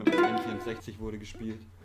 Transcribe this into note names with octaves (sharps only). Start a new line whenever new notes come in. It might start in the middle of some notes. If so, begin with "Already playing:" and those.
E4
B4
F4
F#5